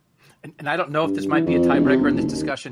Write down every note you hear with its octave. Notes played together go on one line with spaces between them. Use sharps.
G2
G2
E3
F2
E1
C3
G1
F#1
D#2